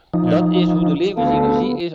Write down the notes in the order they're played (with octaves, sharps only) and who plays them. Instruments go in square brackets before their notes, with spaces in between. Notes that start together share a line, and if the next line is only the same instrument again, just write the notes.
[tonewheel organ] F3 D#4
[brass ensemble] D2 A4 F5 [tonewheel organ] B3